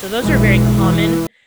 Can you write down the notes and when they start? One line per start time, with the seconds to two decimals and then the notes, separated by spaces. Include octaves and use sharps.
0.22 B1 E3 G#3
0.73 E3